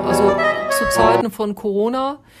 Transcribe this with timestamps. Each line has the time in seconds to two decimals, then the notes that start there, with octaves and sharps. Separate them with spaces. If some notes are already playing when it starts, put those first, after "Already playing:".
Already playing: E2 B2 G3
0.10 C#5
0.27 D5
0.38 E5
0.43 D#5
0.70 C#5
0.95 A#2 F#3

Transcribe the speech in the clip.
Also zu Zeiten von Corona